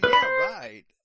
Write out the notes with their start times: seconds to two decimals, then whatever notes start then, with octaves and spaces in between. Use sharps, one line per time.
0.04 B4
0.13 B5
0.22 C5